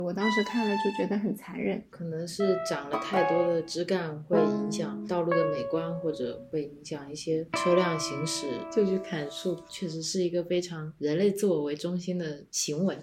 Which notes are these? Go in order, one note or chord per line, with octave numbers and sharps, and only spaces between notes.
B5
A5
E5
E4 C#6 D#6
C#5 F#5 G#5
G#3 E4 F4
C#5
E4 D5 C6